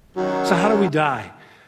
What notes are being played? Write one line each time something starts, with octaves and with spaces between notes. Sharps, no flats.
F#2 D#3 F#3 F#4